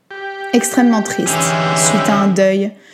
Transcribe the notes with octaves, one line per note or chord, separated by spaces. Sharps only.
G4
D3 E3 G#3 C#4 D#4 E5